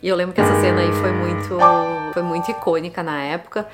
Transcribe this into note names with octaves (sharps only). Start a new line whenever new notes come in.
G2 D#3 G#3
D5 G5 A5 D6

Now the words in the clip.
E eu lembro que essa cena aí foi muito foi muito icônica na época.